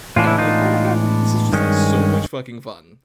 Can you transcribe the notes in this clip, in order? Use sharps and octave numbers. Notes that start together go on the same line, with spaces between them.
A2 E3 G#3 B3 D4 F4
E4
D#4 F4
G2 D#3 G#3 C#4